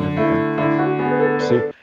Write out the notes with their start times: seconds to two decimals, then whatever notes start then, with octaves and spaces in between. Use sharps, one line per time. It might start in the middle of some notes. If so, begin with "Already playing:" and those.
Already playing: D3
0.17 A3 E4
0.58 D3 E4
0.79 F#4
0.99 B3 G#4
1.11 B4
1.20 A4
1.40 D4 B4
1.50 A4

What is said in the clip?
mesmo, cara. Você,